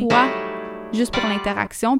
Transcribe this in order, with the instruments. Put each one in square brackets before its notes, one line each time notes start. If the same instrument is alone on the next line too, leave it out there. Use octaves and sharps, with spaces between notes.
[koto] F#3 G3 A3 D#4 E4
G3 F4 D5 F#5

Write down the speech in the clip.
fois juste pour l'interaction.